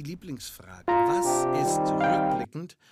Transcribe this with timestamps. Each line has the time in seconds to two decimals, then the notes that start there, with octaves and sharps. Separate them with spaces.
0.88 F4 A#5
1.24 C3 D4 G4
1.63 D#3 G3 C4
2.01 F5 G5